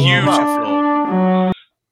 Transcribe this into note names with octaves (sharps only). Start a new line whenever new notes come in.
D4
D4
F#3